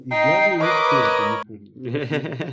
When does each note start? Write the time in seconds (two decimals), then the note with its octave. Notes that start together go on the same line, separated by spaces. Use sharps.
0.11 D#4 G5 C7
0.61 A#4 B4 C#5 D#5 B5 D6